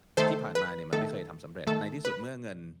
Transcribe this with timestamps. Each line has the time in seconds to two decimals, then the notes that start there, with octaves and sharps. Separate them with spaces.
0.17 D#3 A3 A4 C5
0.55 B4
0.93 D#3 A3 A4
1.67 D#3 A3 A4
2.05 B4